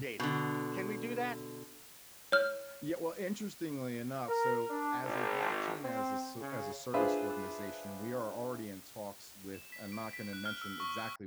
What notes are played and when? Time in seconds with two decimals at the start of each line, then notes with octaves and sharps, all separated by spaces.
0.20 B2 D3
2.32 C#5 F6
4.27 A#4
4.69 D4
5.03 G#1
5.82 C4
6.39 C#3
6.94 D4 F4 G#4 B4 C5 E5
9.54 E7
9.72 B6
9.92 D7
10.13 B6
10.33 F#6
10.45 F6
10.62 E6
10.80 C#6
10.99 E6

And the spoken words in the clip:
data? Can we do that? Yeah, well, interestingly enough, so as a blockchain as a as a service organization, we are already in talks with. I'm not going to mention exactly